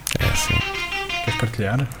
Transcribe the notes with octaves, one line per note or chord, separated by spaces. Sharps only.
A#3
D#4
F4
G4
F4
G4
F4
D#4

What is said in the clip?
É assim. Queres partilhar?